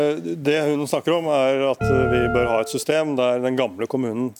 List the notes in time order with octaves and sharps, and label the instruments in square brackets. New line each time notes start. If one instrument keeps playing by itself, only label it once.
[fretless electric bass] D1 A2 [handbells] A4 [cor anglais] F5